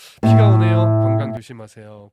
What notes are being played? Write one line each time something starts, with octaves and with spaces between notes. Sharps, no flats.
A2